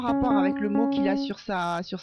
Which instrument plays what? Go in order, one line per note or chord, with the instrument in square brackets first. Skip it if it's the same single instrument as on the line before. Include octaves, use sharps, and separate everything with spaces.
[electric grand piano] C#4
C#4
C#4
C#4
C#4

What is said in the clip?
rapport avec le mot qu'il a sur sa